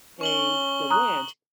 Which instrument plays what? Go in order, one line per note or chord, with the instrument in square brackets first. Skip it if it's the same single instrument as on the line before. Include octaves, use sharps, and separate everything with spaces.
[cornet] C#4 [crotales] C#6 F#7 G7
[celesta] A#5 D#6 F#6